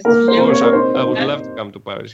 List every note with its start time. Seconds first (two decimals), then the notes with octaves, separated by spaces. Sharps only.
0.05 A#3 A#4
0.28 C5
0.39 C3
0.50 C#5
0.61 A#4
0.73 D#4 C5
0.95 C5
1.06 D#4